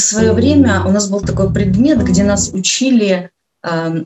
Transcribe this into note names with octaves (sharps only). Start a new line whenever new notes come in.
F#2 F3 F#3
A#1 D#2
A1 E2 B3